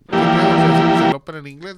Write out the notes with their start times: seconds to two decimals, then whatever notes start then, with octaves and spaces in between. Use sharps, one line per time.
0.12 E3 F3 G3 A#3 E4 G4
0.46 E3 G3